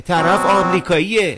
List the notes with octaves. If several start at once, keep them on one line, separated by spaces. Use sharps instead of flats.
B2 F#3 C4 F#4